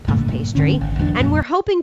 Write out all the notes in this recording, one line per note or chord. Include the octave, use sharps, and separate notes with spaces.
G2 A#2 D3 A3
G2 A#2
G1 D3 C#4
G#1
E2 F#3 B3 D4
F2 A#2 F#3